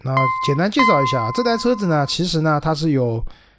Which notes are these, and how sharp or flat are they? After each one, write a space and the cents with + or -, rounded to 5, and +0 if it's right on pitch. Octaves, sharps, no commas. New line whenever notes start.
C6 -10
C6 -25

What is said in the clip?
那简单介绍一下，这台车子呢，其实呢它是有